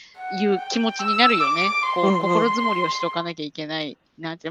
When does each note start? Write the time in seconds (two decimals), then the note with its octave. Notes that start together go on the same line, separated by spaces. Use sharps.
0.16 F#5
0.58 G5
0.99 E6
1.40 D6
1.83 C6
2.24 C6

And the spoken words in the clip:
いう気持ちになるよね。こう、うんうん心づもりをしとかなきゃいけないなって。